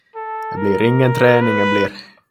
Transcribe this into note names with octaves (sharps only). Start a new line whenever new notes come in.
A4
A#4
B4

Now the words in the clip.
det blir ingen träning, det blir